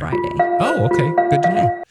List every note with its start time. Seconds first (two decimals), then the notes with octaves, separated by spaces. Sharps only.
0.12 F4
0.39 F5
0.65 C5
0.91 F4
1.18 F5
1.44 F5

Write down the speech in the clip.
Friday. Oh, okay. Good to know.